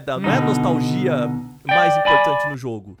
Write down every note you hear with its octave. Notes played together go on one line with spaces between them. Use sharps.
B2 D3 D#4
D5 G5
D5 G#5 B5